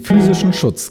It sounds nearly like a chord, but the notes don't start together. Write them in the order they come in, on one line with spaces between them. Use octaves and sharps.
G#3 E3 F#3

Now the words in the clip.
physischen Schutz